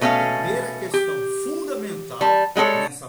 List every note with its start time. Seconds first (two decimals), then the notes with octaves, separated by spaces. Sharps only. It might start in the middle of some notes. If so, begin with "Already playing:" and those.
0.01 B2 A3 C#4 D#4 F5
0.94 G4
2.21 G3 A5
2.56 G3 G#3 G4 A4 C#5